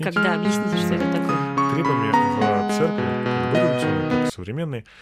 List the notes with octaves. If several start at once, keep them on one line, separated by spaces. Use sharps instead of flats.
G#3 F6
G#3
F3
C#4
C#3 D#6
C#3 C#6
C#3 B5
B3 A#5
G#3 F#5
G#3
B2
B2
B3 D#5
D#3
B3